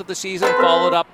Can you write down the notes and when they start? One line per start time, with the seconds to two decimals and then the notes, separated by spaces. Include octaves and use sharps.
0.42 B3 A4 B4 C5
0.57 C4 A#4 E5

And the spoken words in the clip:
of the season, followed up